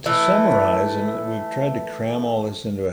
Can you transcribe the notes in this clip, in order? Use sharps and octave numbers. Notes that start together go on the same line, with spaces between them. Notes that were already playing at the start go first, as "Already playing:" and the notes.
E3 A3